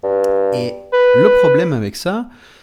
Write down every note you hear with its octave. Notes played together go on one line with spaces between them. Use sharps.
G2
B4